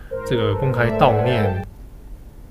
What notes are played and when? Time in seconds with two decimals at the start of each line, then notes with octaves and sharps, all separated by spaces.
0.11 G#2 A#4 C5
0.44 G#2 A4 B4
0.78 A3 D5 E5
1.01 F#5 G#5
1.12 G#2
1.23 G5 A5
1.45 G#3